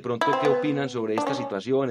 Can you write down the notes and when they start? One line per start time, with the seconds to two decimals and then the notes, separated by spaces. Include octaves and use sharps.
0.21 E4
0.33 C4
0.45 B3
1.18 D4
1.27 C#4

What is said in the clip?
pronto, ¿qué opinan sobre esta situación,